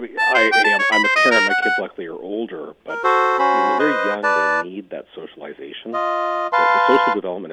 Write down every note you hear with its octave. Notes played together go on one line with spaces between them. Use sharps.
A5
C5
G5
A5
C#5
B5
C5
D#5
A#4
F#5
F#5
A#4
F#4 A4 C5
C#4 F#4 C5 B5
B4 C5 D#5
B4 D5 A5
F4 D#5
B4 F5 A5 C6